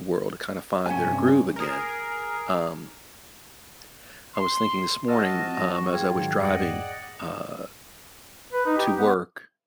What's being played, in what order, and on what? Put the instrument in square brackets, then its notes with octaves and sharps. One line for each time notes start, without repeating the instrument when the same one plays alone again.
[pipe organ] G2 C3 [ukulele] C#4 G#5
[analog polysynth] G#4 A#4
[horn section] C6
[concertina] F#4 D#5 A5 [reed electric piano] E6 F6
[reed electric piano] E3 F3 C4 [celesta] A#6
[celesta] C#6
[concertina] F4 [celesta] G#4 G5 G#6
[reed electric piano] G#2 D#3 F#3
[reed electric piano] F2 G#2 [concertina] D5 D#5 F#5
[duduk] B4
D#4
G4
B3